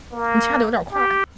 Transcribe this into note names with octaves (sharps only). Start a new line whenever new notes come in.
A#3
G4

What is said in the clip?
你掐的有点快。